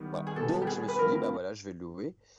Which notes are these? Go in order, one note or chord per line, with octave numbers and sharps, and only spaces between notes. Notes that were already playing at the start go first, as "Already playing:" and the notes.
Already playing: D#3 G3 B3
G#4
B2 G3 B3 A4
G4
G#4
B4
D3 F3 A3 C4 A#4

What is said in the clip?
Voilà. Donc je me suis dit, bah voilà, je vais le louer.